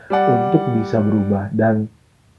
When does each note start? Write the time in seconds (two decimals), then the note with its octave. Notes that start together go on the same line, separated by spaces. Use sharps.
0.10 G3 D5 F#5